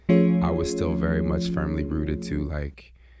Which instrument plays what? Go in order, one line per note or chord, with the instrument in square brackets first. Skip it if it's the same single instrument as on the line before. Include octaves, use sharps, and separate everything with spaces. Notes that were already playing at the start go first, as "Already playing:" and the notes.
[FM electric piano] F3 A3 C#4 F4 G#4 C#5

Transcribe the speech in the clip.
I was still very much firmly rooted to like,